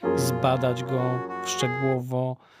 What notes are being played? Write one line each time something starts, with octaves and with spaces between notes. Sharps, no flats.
F#2 F3 A#3 C#4 F4 G#4
F4
F#4
F#4
G#4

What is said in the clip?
zbadać go szczegółowo,